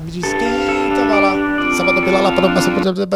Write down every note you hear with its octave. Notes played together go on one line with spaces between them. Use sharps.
G2 A4
F5
A4
D4
D5
D4
F2 D5
D5
A4
F5
D4